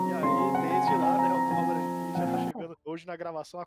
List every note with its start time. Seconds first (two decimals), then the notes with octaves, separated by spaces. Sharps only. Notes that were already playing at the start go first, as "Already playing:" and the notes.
Already playing: C#3 F#3 C4 A#5
0.22 C#3 F#3 C4 C6
0.38 G#5
0.55 F#5
0.71 G#5
0.87 F3 A#5
0.91 C4
1.03 G#5
1.19 A#5
1.35 A#5
1.51 F3 C4 G#5
2.15 A#2 F3 C4 F#5
2.24 G#5
2.33 F#5